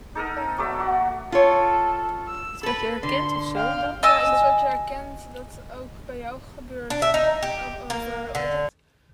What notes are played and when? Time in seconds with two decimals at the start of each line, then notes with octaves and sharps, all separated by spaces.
0.15 D#4 A4 A#4 D#5
0.58 F#3 A3 D5 E5
0.80 F#4 F#5
1.32 F4 A4 C#5
2.27 E6
2.63 A4 B4 B5
3.03 D3 C6
3.56 F5 G5
4.03 D#5 G#5 A5 E6
6.90 D4
7.02 E5
7.14 D#4
7.43 G4
7.90 A#3
8.35 D3